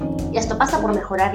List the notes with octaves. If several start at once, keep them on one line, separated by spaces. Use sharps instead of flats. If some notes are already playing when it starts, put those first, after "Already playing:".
Already playing: F2 D#3 C#4
G#3 D#4